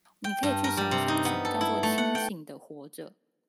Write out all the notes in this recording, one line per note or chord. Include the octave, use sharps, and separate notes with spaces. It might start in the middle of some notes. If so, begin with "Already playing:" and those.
G5
G2
A#4
G3
C3
D#4
B3
A4
E4
A3
F#5
G5